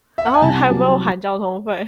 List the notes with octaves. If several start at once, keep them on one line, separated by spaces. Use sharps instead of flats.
E5
F#5
G#5
C2 A5
F#3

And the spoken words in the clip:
然后还有没有含交通费？